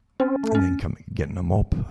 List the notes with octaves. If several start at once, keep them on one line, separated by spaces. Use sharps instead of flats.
C4 C#4
A3
C#4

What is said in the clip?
and then come, getting a mob